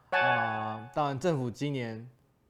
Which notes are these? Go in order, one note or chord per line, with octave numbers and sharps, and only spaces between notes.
C#5 F#5 G#5 A5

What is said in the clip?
啊、呃，当然政府今年